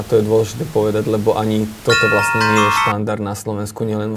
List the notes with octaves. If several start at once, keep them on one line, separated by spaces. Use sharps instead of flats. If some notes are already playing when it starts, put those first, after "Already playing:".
C#6 F6 A6 A#6 D#7 E7
A#5 D#7
A#5 C6 G6 A6 B6 D#7
C#6 D6 E6 C7 D#7 E7
A5 C#6 E6 B6 C#7 G7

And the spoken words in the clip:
A to je dôležité povedať, lebo ani toto vlastne nie je štandard na Slovensku, nielen